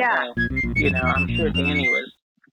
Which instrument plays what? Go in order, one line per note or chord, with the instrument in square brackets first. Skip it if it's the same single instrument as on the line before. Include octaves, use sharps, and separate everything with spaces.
[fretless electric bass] A#1 A#2 [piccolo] G#6
[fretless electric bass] C2 C3
[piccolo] C7
[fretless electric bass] A#1 A#2
[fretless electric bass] G#1 G#2 [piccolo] C#7
[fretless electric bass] G2 [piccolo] E7
[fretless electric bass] F2
[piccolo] E7
[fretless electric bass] E2 [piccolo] C#7
[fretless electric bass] F2 [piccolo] E7
[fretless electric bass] A#1 A#2
[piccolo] F7
[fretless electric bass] G#1 G#2
[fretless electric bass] F2 [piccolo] F7
[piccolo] E7
C#7
C7